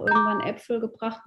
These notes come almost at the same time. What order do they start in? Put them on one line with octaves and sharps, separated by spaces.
G6 A#5 D6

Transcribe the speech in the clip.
irgendwann Äpfel gebracht,